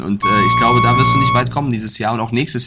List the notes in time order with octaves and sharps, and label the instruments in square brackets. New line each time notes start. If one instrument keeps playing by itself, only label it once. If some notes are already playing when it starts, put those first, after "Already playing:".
[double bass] A#1 [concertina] C#6